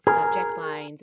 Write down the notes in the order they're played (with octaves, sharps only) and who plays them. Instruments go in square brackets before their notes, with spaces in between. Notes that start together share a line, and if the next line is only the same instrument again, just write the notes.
[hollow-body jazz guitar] G#4 [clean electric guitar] A#4